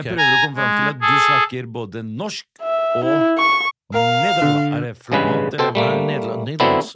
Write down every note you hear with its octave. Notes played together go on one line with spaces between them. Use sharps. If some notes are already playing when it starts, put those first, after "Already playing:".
G#5 A#5
G#3
G#4 A4
E5
E4
C#6
A#4 F5
D3
A1 G2 C#3 G#3 B4
B2 A4 C5 G5
G3 A3 A#3
D3 F#3 B3 C4 D4 E4